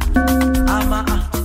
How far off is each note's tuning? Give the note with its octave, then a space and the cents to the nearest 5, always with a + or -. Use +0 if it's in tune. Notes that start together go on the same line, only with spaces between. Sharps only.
C4 -10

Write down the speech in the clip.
Ama a,